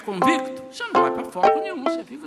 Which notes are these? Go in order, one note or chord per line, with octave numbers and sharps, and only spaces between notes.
C4
C4 F4 A4
A4 D#5 G5
E4